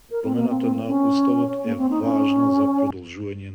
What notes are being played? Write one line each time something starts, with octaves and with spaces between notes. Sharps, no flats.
A#4
C4
A#3
C4
C4
C#4
A#3
C4
D#4
C#4